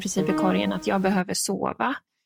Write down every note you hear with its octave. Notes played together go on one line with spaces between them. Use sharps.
D#3
D#4
D#4